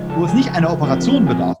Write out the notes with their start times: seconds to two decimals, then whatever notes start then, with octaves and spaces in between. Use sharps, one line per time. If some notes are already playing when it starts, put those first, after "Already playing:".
Already playing: C#3 F3 G#3
0.10 A4
0.28 G#4
0.84 C3 F3 A#3
1.27 G#4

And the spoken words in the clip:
wo es nicht einer Operation bedarf.